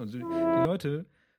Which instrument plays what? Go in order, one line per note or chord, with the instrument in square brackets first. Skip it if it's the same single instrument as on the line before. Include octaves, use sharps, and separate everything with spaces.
[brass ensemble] F2 C#3 F3 E4